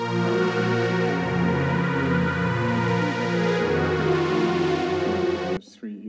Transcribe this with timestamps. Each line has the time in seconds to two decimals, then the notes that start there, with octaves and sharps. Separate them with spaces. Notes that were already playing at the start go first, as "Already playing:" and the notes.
Already playing: A#2 F3 A#4
0.18 F#4
0.49 F#4
1.09 F2 C#3 F3 A#4
1.40 B4
1.70 A#4
2.01 B4
2.32 A#2 F3 B4
2.62 A#4
3.23 G#4
3.54 F2 D#3 F#4
3.85 F4
4.46 F#4
4.76 F#2 F3